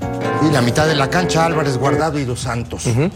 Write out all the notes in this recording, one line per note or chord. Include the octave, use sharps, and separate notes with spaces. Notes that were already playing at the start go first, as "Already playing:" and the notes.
Already playing: F#3 A#3 C#4
A2 E3 G3 C4 F4
E2 B2 G3
C3 F3 A3 C#4
F2 C#3 F#3
C#3 F#3 A#3
D3 F#3